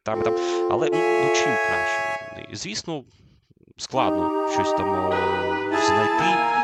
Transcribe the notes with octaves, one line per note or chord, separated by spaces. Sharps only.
C4 F4 A4
C#5 E5 G#5
D#4 G4 A#5
B4
E4 G#4 A5
A#3 G#5 A#5 E6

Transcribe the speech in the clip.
там і там. Але ну чим краще вони? Звісно, складно щось там знайти.